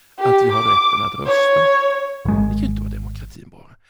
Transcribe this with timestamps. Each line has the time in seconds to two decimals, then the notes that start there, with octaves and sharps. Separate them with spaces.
0.19 G4
0.52 D6
1.26 C#5
2.25 G#1 G#3